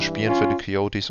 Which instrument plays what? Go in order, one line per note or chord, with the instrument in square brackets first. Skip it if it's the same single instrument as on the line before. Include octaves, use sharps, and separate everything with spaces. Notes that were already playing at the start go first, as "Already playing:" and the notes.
Already playing: [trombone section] G2 E3
C#4 F4